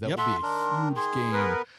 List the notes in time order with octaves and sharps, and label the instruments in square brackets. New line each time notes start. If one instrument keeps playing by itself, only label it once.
[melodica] A4 E5 F#5 [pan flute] C6
[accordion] D#3 [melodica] D4 A#4
[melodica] G#4 [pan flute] C6
[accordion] B3 A#4 B4